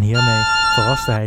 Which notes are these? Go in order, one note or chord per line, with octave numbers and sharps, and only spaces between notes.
A5 F6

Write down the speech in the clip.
hiermee verraste hij